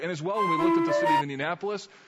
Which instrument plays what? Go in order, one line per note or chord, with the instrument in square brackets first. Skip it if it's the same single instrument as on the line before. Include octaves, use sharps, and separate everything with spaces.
[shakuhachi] C6
E4
D5
A#5